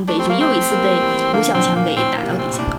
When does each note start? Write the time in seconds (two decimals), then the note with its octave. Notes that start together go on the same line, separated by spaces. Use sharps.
0.08 A3 D4
0.17 G3 C4
0.25 F3 A3 A#3
0.40 C4
0.70 G3 A#3
1.02 E3 G3
1.33 D3 F3 A#3
1.54 A#2 D3 C4
1.75 A#2 A#3
1.96 A2 C4
2.17 A#3
2.22 C3
2.28 A#2
2.39 C4
2.53 A#2
2.58 A2 C3 D4